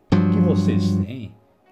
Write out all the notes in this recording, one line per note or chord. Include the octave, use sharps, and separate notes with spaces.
G2 F3 F#3